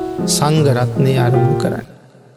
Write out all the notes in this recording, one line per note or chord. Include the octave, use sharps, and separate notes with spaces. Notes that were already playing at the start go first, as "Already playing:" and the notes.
Already playing: E4 F#4
F3 G#3
A#2
F3 G#3
F4
F#4
A#2 F4 G4